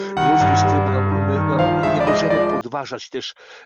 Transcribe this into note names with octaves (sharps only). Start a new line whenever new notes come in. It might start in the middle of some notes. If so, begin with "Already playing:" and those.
Already playing: G3
D#3 F#5
G2
G3
G2
G2
D#3
F3 F5
G#3 E5
D5
G#3 D#5
F3 D5